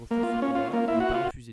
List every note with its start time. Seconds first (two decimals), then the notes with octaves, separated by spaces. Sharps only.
0.11 A#3
0.23 F4
0.42 C#4
0.55 F4
0.73 A#3
0.88 E4
1.00 F#4
1.14 F4